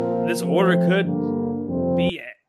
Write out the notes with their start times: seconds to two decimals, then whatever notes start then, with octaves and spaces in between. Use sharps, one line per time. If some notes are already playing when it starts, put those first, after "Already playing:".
Already playing: A#2 F3 C4 F4 A#4
0.41 F3 A3 C4
1.04 G2 D3 G3 A#3
1.66 F2 C3 G3 C4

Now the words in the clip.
this order could be